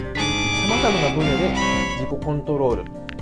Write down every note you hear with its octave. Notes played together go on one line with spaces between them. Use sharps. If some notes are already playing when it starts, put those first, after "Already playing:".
G#2 G#4 A5 D6 B6
F3 E4 F#4 G4
C2 F2 F5
C#5 B5